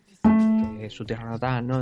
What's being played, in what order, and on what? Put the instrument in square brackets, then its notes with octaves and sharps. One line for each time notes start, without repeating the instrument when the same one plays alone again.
[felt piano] A3